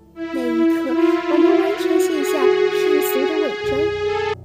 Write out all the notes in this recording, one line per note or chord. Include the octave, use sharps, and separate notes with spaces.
E4
F4
F#4
G#4
A4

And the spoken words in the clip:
那一刻，我们完全卸下世俗的伪装。